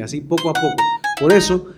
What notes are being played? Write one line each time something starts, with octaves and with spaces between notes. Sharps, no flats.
C6
F#5
A#5
G#5
E4
D#4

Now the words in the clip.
así poco a poco. Por eso